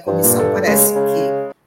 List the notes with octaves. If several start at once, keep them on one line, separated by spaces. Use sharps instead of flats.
G2
A#2
A4
C#3 G#3
C#3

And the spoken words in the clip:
comissão parece que,